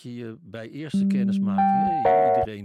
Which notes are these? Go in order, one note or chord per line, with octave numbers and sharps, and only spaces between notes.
G3
G5
A#4 C#5 E5 F#5